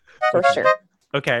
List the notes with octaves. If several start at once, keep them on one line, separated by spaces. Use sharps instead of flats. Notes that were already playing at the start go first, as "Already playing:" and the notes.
D#5 F#5
C#5 F5
C5 D#5